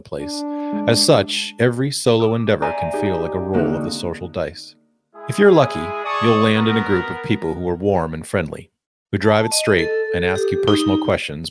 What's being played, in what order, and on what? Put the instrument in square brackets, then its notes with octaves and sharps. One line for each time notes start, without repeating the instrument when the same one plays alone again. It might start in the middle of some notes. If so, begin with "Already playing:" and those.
[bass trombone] D4
[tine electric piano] G#3
[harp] D6 E6
C5 D5 E5 G#5 A#5
D#4 G4 G#4
D3 A#3 C4 D#4 F#4
[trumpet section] G#3 E4 G#4
G#4 D5 A5 C#6 D#6
B3 A#4
[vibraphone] A5
D#5
A4
G4
D#4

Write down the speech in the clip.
place. As such, every solo endeavor can feel like a roll of the social dice. If you're lucky, you'll land in a group of people who are warm and friendly, who drive it straight and ask you personal questions